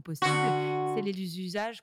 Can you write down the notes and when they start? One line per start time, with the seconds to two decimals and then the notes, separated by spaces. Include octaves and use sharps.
0.22 D3 F#4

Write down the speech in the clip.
possible, c'est les usages